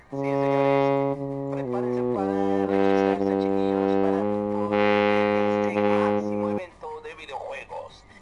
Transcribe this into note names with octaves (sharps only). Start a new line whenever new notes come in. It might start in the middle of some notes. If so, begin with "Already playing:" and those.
C#3
C#3
B2
G2
G2
G2
G#2
G#2
G#2
G#2